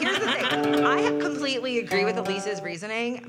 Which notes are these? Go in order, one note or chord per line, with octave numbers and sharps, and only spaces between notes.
C3
D3
C3
D3
F#3
G3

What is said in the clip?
here's the thing. I completely agree with Alise's reasoning,